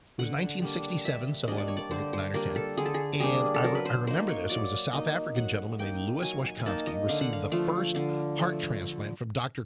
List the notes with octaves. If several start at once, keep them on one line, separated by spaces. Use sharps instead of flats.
D3 F#5
G3 A#3 D4
D3 E5
G3 A#3 D4 D#5
D5
C#5
D5
D3 C5
C5
G3 A#3 D4 A#4
A4
D3 G#4
A4
G#4
G3 A#3 D4 G#4
A4
F#3 A#4
B4
C5
A#3 D#4 C5
C#5
F#3 D5
A#3 D#4 D#5
F#3 F#5
A#3 D#4 G5
F#3 G#5
G#5
G#5
A#3 D#4 A5
D#5
D3 F5
F#5
F5
F3 A3 F5
D3 F5
F3 A3
D3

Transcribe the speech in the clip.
it was 1967, so I'm like nine or 10. And I, re- I remember this. It was a South African gentleman named Louis Washkansky received the first heart transplant from Dr.